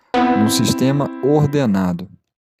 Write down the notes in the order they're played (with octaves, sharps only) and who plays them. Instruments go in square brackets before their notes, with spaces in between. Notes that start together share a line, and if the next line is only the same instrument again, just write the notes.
[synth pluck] B3 [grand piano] C4 E4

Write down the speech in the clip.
num sistema ordenado.